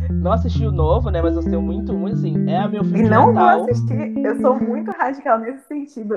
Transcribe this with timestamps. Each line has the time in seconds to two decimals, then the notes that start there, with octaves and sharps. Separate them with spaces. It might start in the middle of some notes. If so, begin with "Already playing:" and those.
Already playing: E2
0.10 F3
0.33 E2
0.56 C#3
0.77 D2
1.00 D2
1.24 E4
1.46 G3
1.69 E4
1.91 G3
2.13 D3
2.35 G3
2.59 A3
2.80 F3
3.04 A2
3.25 A3
3.49 A3
3.71 A#2
3.93 A3
4.16 C#4
4.39 A3
4.61 A3